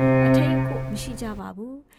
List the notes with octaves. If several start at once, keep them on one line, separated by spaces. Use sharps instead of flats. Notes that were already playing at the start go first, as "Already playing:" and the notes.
Already playing: C3